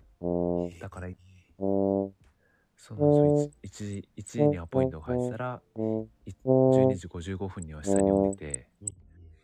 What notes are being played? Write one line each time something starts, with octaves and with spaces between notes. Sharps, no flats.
F2
G2
D3
D3
C3
B2
A2
C3
G2